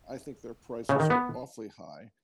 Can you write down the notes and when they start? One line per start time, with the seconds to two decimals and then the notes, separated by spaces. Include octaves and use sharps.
0.89 C#3
1.00 D#3
1.10 B3